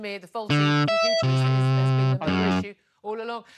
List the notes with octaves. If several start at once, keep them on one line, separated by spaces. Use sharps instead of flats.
D3
E5
C3
F#2